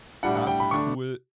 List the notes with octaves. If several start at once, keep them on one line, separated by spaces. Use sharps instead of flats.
A2 G3 D4 F#5
F#5
G5
B5
D3 A3 D4 C#6